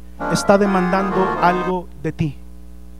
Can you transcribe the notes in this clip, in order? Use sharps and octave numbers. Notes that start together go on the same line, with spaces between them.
F3 G#3 A#3 C#4 D4
E5
F4 G4 G#4 F#5
G3 G#3 A#3 D#4 G#4
D#3 F3 A3 A#3 F4 F#4
B3 D#4 C5